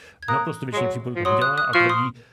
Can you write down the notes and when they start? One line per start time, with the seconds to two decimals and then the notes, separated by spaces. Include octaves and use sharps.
0.23 G#6
0.28 A#3 D#6 F#6
0.73 G#3
0.76 F#3
1.16 F3
1.25 F#3 C6 D#6
1.41 D#6 F#6
1.58 D#6 F#6
1.73 F3 C#6 F6
1.90 C6 D#6